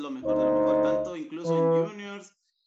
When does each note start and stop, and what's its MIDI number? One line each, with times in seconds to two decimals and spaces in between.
0.25 1.05 38
0.25 1.05 63
0.25 1.05 72
0.25 1.05 75
1.45 1.80 52
1.45 1.80 71